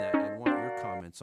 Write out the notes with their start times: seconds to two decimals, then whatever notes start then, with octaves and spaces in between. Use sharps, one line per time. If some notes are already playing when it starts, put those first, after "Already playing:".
Already playing: A4 C5 D#5
0.14 C#4 D#4
0.46 C4 D4 F#4 A#4 D5 F5